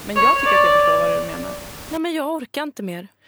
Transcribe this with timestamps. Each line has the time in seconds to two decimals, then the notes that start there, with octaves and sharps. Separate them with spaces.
0.16 C#5
0.45 D5